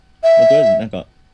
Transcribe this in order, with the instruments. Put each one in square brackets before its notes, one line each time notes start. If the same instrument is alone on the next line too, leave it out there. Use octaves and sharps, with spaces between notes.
[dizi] E5